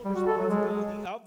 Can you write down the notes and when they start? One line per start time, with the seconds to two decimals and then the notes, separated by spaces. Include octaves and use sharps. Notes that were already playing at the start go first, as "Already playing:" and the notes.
0.05 G3
0.16 F#4
0.27 A4
0.38 F#3
0.49 G#3